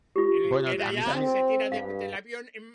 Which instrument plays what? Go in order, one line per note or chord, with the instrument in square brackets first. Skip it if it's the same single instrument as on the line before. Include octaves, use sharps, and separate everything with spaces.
[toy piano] F4 G4
[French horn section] C4
[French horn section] G2 [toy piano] F5